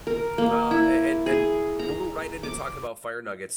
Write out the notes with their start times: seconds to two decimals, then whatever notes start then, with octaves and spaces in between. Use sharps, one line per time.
0.07 A#4
0.38 A#3
0.71 E4
1.26 G#4
1.79 A#5
2.43 D6